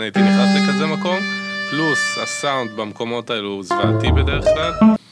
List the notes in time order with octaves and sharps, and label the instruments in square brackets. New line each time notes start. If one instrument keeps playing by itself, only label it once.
[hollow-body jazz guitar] G3 [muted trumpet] G#4
[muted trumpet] D5
[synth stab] F4
A2
D#2
G1
D#5
E6
A3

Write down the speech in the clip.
הייתי נכנס לכזה מקום, פלוס הסאונד במקומות האלו הוא זוועתי בדרך כלל.